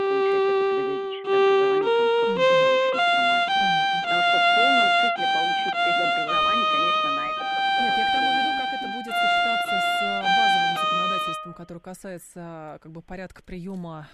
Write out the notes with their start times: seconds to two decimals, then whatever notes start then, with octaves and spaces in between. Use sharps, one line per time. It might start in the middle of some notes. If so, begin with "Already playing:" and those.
Already playing: G4
1.27 G4
1.84 A#4
2.39 C5
2.95 F5
3.51 G5
4.07 F5
5.19 G5
5.75 F5
6.30 D#5
7.43 G5
9.11 F5
9.67 F5
10.23 G5
10.79 D#5